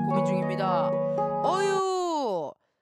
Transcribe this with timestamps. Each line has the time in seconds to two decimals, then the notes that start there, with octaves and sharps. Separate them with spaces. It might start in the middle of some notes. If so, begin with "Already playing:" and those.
Already playing: D#3 F#3 A#3 G#5
0.10 C#5
0.16 B4
0.42 D#5
0.68 C#5
0.93 B4
1.18 G#4
1.44 G#4